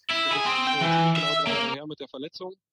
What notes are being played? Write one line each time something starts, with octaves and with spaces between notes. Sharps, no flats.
E4
G#4
C4
G5
E3
E5
A#3